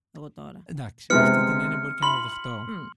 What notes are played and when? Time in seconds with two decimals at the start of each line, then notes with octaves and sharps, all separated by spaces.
1.10 C3 G#3 B3 F6 C#7
2.02 B5 C6 F#7